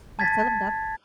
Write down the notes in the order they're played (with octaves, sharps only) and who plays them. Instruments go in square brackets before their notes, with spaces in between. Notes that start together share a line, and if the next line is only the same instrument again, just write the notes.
[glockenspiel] A5 G#6 A6 B6